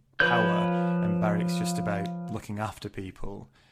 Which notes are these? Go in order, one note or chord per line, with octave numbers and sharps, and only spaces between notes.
F3 B4 C#5 G6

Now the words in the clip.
power and Beric's just about looking after people